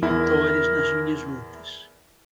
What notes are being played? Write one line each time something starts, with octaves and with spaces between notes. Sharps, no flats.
E2 E4 A#4